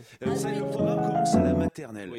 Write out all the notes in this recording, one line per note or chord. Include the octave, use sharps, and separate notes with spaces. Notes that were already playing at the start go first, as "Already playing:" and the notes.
C#3 E3 G#3 G4
G#4
C#5
C#3 E3 G#3 D#5
F#5
F5
F2 D3 F#3 B3 E5